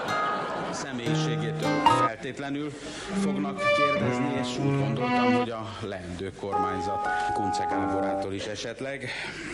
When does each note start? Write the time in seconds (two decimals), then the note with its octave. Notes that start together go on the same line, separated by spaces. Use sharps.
0.08 G#4 F5
1.06 D#3
1.62 C4 D4 C5
1.86 B2 E4 A#5 D#6
3.10 G3
3.59 D5
4.02 B2
4.56 C#3
4.99 B3
6.52 G#4
7.05 F#5
7.71 G2